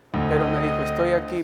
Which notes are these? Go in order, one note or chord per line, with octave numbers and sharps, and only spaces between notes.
D2 C4 D#5